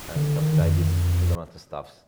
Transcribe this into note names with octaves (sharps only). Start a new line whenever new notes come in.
D3
D#3
F2